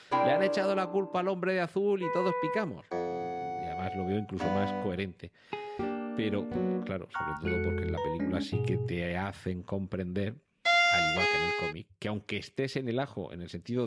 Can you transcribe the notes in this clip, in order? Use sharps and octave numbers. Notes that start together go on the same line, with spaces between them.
C3 D4 E4 G#4 A#4 G5
B4
F2 F#5
G2 B3
G#4
A#3 D4 G4
F#3 B3
G5 A#5 C#6 F6 F#6
F2 G#3 F#4 A4 F#6 C#7
B4 A#5
G#3 C#4 D4
G#2 B2 G#4
F5
G#4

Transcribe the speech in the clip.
le han echado la culpa al hombre de azul y todos picamos. Y además lo veo incluso más coherente. Pero, claro, sobre todo porque en la película sí que te hacen comprender al igual que en el cómic, que aunque estés en el ajo en el sentido